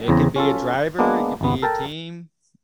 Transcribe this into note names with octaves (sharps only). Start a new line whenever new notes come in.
E2 C#3 C4 A#5
C#4 F4 A4
G#3 A#3 B3 D4
G#1 C#2 B3
A4 A#4 G5 A5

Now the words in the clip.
It can be a it- driver, it can be a team.